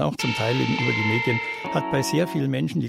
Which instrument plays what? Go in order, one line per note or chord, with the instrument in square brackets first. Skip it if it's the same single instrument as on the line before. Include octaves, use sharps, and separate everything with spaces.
[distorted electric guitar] A4 A#4
[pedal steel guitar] A5 C6 [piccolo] C7
[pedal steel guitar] F#3 C#4 E4 [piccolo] A#5